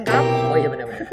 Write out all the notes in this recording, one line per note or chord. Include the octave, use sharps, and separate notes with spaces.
B1 C3 G4 A#4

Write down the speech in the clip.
kamu. Oh iya benar-benar